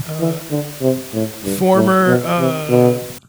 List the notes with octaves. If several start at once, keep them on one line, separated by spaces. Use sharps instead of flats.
E3
D3
C3
A2
G2
A2
B2
C3
B2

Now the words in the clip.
Uh, former uh,